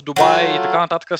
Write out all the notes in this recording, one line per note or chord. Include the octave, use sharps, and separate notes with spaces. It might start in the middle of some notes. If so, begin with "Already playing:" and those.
F#3 A3 F4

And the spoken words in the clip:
Дубай и така нататък.